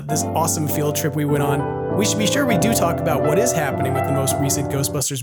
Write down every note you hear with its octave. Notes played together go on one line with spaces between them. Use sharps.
G2 F3 A3 C4 F5
D3 G3 B3 D4
E2 C3 G3 D4 A4
G4
A4
B4
A2 E3 B3 D4
C5
D5
F2 C3 G3 B3 D4 F5
F5
F5
E5
D5
B2 B3 D4 F5
D5
E5
F5
F5
G2 F3 B3 D4 E5
F5
G5
E5
F5
E5
E2 B2 G3 D4 F5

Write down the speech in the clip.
this awesome field trip we went on, we should be sure we do talk about what is happening with the most recent Ghostbusters